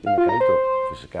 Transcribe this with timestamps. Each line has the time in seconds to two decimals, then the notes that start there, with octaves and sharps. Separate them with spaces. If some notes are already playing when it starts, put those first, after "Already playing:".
0.06 F5
0.18 F4
0.29 A#5
0.40 C5